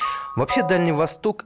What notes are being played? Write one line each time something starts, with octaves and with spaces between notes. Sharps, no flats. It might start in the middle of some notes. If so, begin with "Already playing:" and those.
C#6 D#6
C5 C#5 F#5 B5 D#6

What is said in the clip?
Вообще Дальний Восток